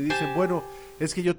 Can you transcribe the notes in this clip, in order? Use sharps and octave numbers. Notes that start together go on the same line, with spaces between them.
G4 C5 G#5 A5